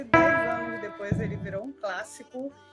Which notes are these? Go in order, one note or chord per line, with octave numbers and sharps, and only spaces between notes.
E4